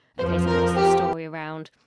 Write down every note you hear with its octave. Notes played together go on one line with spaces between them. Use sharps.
F2 F3 C5
A#4
G4